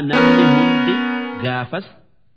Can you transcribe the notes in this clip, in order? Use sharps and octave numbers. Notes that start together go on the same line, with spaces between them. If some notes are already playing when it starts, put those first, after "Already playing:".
B3 C#4 A#4